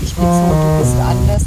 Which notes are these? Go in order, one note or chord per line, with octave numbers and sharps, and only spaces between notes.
F3
D#3
B2